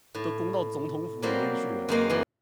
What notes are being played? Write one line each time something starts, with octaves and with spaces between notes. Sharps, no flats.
A2
F#3 G3 A#3 C4
F#2 G#3 A#3 D#5
F#2 E3